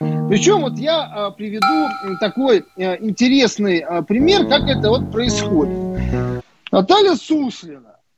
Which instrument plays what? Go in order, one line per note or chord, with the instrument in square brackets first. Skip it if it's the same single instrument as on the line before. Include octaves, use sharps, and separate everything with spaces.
[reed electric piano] D#3 A#3
[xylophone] G5 E6 F6
[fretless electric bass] A1 A2
F#1
A1 G#3
F#3
B1
B2